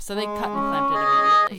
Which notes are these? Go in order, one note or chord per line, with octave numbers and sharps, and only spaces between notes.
G#3
C#4
G#4 D#5